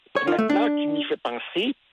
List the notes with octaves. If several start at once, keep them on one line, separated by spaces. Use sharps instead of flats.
C#5
F4
A3
D4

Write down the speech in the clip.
Et maintenant, tu m'y fais penser.